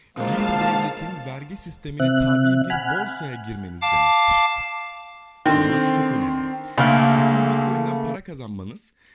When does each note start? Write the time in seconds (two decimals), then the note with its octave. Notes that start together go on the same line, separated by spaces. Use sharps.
0.17 B2 F3 G#3 A#3 F5 A5
2.00 C3 C4 E5 F#6
2.70 F#5 G#5 B5 F6 F#6
3.81 F5 A5 D6
5.46 D3 D#3 C4
6.78 D2 C#3 A3 A#3